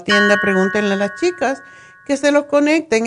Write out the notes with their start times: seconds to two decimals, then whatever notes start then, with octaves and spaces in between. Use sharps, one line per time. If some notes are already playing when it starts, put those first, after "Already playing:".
0.09 C#6 F#6 G#6 A#6 F#7